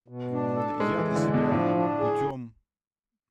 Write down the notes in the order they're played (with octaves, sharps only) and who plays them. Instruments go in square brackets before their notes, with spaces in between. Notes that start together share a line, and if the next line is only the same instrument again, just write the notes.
[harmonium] B2
D4
A4
[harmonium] A2 [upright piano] G#3
[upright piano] E3
[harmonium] G#3
[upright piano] D3
[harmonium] D4
[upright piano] B2
[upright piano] A2 [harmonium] F3
[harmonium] D4
G#4